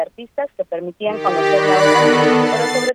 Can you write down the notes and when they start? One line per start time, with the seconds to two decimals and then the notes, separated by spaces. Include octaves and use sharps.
1.08 D#3 G4
1.51 D5 B5 F#6
1.92 B3 A4
2.35 A6 C7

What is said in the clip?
artistas que permitían conocer la obra pero sobre